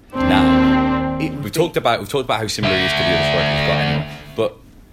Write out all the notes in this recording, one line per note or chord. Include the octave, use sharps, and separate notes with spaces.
D#2 C4 D4
D2 E5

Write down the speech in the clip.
Now, we've be- talked about we've talked about how similar he is to the other strikers we've got anyway, but.